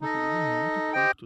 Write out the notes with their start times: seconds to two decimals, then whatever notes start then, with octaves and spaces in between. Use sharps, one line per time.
0.01 D#4 A4 D#5
0.93 G4 C5 D#5 G5